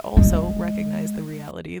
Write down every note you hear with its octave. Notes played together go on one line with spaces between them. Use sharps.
G#3